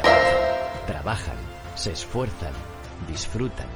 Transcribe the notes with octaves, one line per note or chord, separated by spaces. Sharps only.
A#4 C5 E5 F5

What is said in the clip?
avanzan, trabajan, se esfuerzan, disfrutan